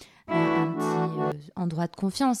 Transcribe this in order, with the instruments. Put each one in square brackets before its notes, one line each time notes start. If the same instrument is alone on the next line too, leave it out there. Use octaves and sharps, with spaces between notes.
[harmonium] E3 A3 D4 F#4 [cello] E4
[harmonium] E3 A3 D4 F#4
E3 A3 D4 F#4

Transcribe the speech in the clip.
un, petit euh, endroit de confiance.